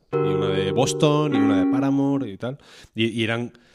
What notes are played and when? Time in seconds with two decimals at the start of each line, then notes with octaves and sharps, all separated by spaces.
0.13 D3 F#4 G4 A#4
1.32 C#4 G5